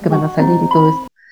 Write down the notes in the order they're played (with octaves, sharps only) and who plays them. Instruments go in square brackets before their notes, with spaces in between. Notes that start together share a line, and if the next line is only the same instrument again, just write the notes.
[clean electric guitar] F#4
[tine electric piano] C4 [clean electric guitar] D#4
[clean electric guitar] B5